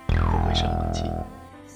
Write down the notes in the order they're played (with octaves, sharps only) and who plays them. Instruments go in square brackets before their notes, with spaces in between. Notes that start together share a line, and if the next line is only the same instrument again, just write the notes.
[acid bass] E1